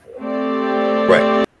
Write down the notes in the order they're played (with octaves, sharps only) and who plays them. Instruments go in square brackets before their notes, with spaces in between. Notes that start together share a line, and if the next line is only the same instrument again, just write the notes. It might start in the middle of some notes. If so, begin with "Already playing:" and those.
[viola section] A3 C4 G4 D5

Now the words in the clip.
for. Right.